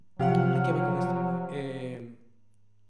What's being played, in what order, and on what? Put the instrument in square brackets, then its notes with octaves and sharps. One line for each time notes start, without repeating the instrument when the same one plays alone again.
[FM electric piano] C3 F6 [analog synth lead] F3 [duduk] F#3 [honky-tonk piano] G4 F5 F#5